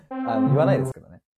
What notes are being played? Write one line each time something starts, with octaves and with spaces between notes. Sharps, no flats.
C4
C#3
C3